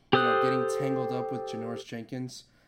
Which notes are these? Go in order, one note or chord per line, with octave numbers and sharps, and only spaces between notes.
G4 A4 C5 D#6 F#6